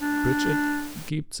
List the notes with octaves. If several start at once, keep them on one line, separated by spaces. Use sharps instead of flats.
D4